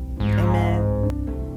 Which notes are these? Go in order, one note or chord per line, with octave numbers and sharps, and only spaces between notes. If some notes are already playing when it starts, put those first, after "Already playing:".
G#2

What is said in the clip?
Amen.